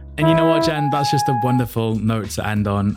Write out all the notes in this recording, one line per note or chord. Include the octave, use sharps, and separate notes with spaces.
E4
G#5